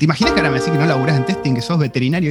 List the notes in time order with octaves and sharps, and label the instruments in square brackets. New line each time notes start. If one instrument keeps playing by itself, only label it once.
[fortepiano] D3 A#4 [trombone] A#3 [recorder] G4 [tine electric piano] F5 D6 D#6